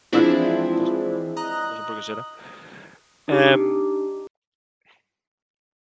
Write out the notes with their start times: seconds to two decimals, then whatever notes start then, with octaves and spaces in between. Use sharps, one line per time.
0.12 E3 F3 G#3 C4 D4 E4
1.37 D#5 A#5 F#6
3.28 D4 D#4 G4